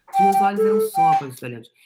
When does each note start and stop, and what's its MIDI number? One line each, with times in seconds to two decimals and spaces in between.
0.15 0.31 79
0.33 0.48 79
0.58 0.84 69
0.96 1.16 79